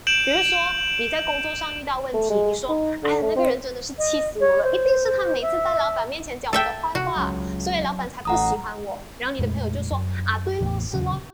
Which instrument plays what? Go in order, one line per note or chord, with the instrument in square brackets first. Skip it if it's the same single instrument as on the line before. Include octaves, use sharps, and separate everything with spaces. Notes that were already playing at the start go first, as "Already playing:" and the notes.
[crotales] G6 D7 E7 F#7
[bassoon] A3
G#3
D#4
D3
A3
C4
[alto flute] D#5
C#5
C5
E5
[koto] A4 E5 G5
[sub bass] C3 [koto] F#4
[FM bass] C#2 [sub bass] F#3
[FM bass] A1 [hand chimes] F#5 A#5 D#6
[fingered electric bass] F2 A#2 G#3 A3
F#2
A1 E2 A2
D#1 E2 C#3 F#3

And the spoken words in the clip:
比如说你在工作上遇到问题，你说：“哎呀，那个人真的是气死我了，一定是他每次在老板面前讲我的坏话，所以老板才不喜欢我。”然后你的朋友就说：“啊，对咯，是咯，